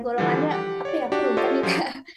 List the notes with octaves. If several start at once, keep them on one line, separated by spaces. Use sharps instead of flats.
D3 E3 F3 G3
G4 F#5
C#5 D5
D4 F#4 G4
F4 G4 A4 C#5 D#5
F3 F#3 C#4 G4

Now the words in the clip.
golongannya apa ya aku lupa nih kak